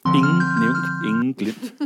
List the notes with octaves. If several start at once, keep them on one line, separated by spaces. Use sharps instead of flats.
D3 F3 C4 C6
F6
G6
G6
F6